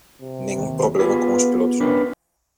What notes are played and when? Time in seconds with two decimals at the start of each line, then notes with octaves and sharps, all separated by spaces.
0.21 C3
0.58 D#2
0.99 B3 F4 G4 G#4 B4
1.80 F#2 D4 A#4 B4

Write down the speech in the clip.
nenhum problema com os pilotos mesmo.